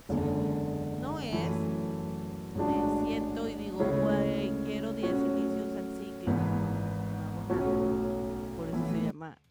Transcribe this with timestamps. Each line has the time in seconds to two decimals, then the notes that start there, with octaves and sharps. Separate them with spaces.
0.09 F#1 E2 D3 G#3
1.32 F#2 E3 A3 E4
2.55 A1 G#2 G#3 D4 F#4
3.79 D2 C#3 G#3 C#4 E4
5.03 A2 F#3 C#4 F#4
6.27 G#1 G#2 E3 B3
7.49 B1 A2 F#3 C#4 F#4
8.73 A2 E3 B3 E4